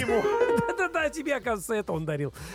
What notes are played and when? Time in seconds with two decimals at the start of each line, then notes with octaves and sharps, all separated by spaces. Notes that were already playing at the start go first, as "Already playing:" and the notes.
0.08 G#4
0.24 G#4
0.32 A#4
0.41 B4
0.49 A#4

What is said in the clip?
ему? Да-да-да, тебе, оказывается, это он дарил.